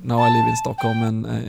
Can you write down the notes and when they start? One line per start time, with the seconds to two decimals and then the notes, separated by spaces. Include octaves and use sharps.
0.17 A5
0.78 G5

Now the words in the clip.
now I live in Stockholm, and, uh,